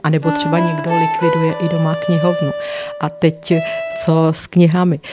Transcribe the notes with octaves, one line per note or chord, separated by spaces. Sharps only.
D4
E4
A4
B4
D5
E5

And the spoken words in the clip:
A nebo třeba někdo likviduje i doma knihovnu. A teď co s knihami?